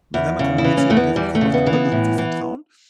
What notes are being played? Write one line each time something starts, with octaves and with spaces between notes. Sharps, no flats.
E2
C#3
E4
E3
C#4
E2 A3
B3
E2 G3
A3
C#3
B3
E3
B3
A2
E3